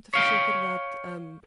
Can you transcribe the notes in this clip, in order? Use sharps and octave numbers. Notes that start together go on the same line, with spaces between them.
C#5 F5 G5